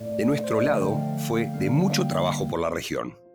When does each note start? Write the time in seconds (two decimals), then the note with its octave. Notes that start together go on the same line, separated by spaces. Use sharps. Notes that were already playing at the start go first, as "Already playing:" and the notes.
Already playing: A2 A3 D5
0.44 C5
0.52 D5
0.58 D#5
0.67 D3 F3 A3 F5
0.81 G5
0.96 F5
1.54 D3 G3 A#3 F5
1.99 G5